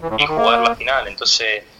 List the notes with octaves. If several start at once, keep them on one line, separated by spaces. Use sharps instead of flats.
E3
A2
D3
D#3
A#3